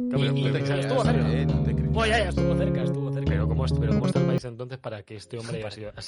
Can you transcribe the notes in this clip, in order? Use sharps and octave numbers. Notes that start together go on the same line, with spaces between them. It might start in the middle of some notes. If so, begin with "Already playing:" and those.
Already playing: B3
C#3
C#3
D#2
C#2
C#2
C#3 F3
C#3
D#2
C#3
G#3
F#3
C#3 F3